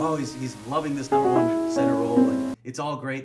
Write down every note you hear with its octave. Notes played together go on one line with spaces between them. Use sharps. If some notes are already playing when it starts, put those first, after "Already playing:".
Already playing: D#4
G#4
F#4
E4
C#4
C4